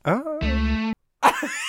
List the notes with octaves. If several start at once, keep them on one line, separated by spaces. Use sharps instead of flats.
C#2 A3